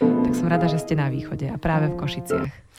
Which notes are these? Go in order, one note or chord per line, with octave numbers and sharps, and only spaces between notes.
B2 D3 F3 A3 B3
E4 G#4 F5
D#5
D#3
F3
C3 C4 A4 F6